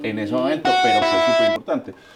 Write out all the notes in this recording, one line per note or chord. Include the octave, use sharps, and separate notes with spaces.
F#4
E4